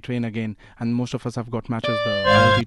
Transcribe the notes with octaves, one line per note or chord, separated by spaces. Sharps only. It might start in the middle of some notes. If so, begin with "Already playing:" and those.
D5
G#1 C5 F5 G#6